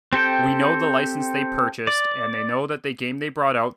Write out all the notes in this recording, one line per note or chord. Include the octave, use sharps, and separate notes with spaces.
C4 G4 A4 G5
D5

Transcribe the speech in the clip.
We know the license they purchased, and they know that the game they brought out,